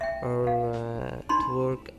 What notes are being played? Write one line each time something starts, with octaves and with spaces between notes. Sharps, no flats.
E5 G5
F5
D4 D#4 B5 C6